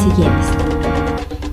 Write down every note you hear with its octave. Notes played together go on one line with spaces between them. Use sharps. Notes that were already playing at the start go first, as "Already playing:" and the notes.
Already playing: G#3
D#3 A#3 C#4
D#3 A#3 C#4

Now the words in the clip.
siguientes.